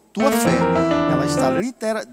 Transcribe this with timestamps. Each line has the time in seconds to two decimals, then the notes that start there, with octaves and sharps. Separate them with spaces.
0.20 A3
0.32 A#3
0.44 F2 E3 C4
0.61 A#4
0.75 E2 E3 E4
0.91 D4
1.07 E2 D3 F3
1.37 A2 F3 C4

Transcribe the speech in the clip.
tua fé, ela está litera,